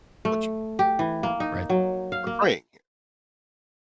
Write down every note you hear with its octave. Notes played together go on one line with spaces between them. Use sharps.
A3
G4
E3
A#3
D#4
F#3
F5
A#3